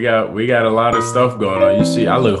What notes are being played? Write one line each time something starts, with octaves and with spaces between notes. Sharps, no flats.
A#2 F4 C6 D#6
E4 D5
E3 C4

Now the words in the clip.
got we got a lot of stuff going on. You see, I look